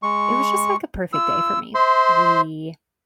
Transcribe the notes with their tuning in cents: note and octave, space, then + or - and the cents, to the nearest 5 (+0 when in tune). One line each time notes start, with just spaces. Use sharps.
G#3 +0 C#6 +0
F4 -45 E6 +0
C5 +0 E5 -35 C6 -20